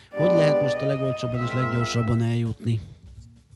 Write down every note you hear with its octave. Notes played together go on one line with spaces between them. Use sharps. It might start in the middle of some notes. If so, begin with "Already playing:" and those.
B2 G#3 B3 D4 G4 D5
D#5
G#3 C4 F4 A#4 E5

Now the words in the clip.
hogy lehet most a legolcsóbban és leggyorsabban eljutni?